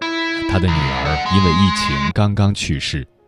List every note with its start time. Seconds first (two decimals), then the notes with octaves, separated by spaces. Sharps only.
0.02 E4
0.68 C2
1.05 A4 F#5
1.26 G#3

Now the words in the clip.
他的女儿因为疫情刚刚去世，